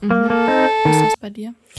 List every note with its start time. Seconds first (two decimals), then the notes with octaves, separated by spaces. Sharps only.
0.11 A#3
0.29 A#3 A4
0.48 C4 D#4
0.85 D#3